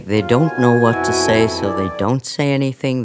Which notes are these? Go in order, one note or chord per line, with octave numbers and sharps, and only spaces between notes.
D#2 F4
B2 G#5
F2 E4 F#4
A4
D5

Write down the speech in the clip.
They don't know what to say, so they don't say anything.